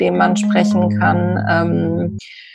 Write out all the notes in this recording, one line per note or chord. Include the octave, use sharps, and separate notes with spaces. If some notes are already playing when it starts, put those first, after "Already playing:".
G#3
G#3
G#2
E3
G#2
G#3
F#2